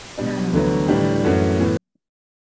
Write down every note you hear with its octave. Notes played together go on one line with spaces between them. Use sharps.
B2 G3 D4
D2 D3 F#3 B3
A2 E3 G3 D4 G4
F#2 E3 A3 C#4 F#4
A2 E3 B3